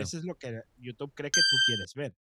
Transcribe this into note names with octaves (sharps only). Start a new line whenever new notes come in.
G6